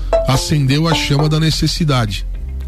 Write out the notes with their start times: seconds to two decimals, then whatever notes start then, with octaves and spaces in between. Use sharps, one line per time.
0.13 E5
0.34 F3
0.92 D4
1.19 G3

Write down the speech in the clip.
acendeu a chama da necessidade